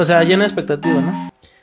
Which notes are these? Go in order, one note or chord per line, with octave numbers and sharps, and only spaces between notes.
G3 C#4
F3 C4 G#5
A#5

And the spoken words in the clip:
O sea, llena de expectativa, ¿no?